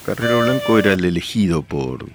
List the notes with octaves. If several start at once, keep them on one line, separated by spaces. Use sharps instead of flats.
D5
D5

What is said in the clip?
Carrero Blanco era el elegido por,